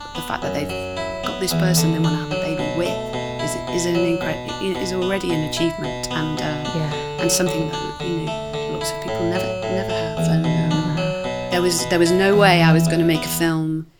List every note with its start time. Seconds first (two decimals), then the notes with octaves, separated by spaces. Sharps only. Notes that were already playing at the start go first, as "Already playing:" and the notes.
Already playing: D4
0.15 B3
0.42 F#2
0.70 F#3
0.97 E4
1.24 B3
1.51 E2
1.77 D3
2.04 D4
2.31 F#3
2.59 B2
2.85 A3
3.13 B2
3.39 E4
3.67 B2
3.95 F#3
4.21 B2
4.49 D4
4.75 B2
5.02 B3
5.30 B2
5.57 E4
5.84 B2
6.11 B3
6.37 B2
6.65 D4
6.92 D3
7.19 F#3
7.46 D3
7.73 D4
8.00 D3
8.27 A3
8.54 D3
8.81 E4
9.08 A2
9.35 F#3
9.63 A2
9.90 A3
10.17 E2
10.44 B2
10.71 D4
10.97 F#3
11.24 B2
11.52 B3
11.79 B2
12.06 E4
12.33 E2
12.60 E3
12.87 E2
13.15 B3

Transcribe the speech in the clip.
the fact that they've got this person they want to have a baby with is is an incredible is already an achievement and uh, yeah and something that you know lots of people never never have and um, never have. there was there was no way I was going to make a film.